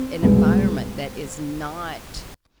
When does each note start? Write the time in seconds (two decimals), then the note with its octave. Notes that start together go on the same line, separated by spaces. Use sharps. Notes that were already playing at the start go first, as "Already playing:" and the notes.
Already playing: C4
0.22 C2 B2 G#3